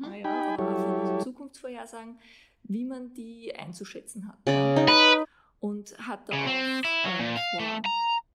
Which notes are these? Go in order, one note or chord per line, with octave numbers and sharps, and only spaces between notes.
D#4 G4 G5 G#5 B5
F#3 G3 E4 G4 A4 C#5
C#3 D5 B5
D#4
B4
C#3
C4
E4
F#3
A#2
F5
A3
A#5